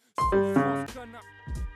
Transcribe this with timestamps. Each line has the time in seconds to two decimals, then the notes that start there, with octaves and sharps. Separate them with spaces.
0.18 C6
0.32 G3
0.56 C#3